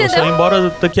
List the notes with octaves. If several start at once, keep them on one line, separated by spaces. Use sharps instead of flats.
F#5
B4
D#5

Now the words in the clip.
Ela só ia embora daqui